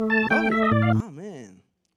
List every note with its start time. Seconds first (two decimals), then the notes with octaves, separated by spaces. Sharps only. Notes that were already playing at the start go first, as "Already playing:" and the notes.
Already playing: A3
0.10 A5
0.30 A3 G5
0.52 E5
0.63 D#5
0.71 A2 D5
0.82 F5